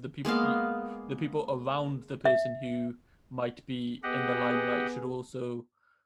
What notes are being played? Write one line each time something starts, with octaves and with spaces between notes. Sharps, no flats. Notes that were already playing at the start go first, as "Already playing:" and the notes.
G#3 A#3 B3 F5
E5
B3 G4 G#4 D#5 F#5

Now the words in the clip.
the people, the people around the person who might be in the limelight should also